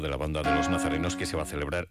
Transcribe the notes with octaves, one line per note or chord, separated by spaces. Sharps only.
F#2 C#4 F5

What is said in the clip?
de la banda de los Nazarenos que se va a celebrar